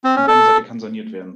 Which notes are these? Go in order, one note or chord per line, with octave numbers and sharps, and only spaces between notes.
C4
C#4
A4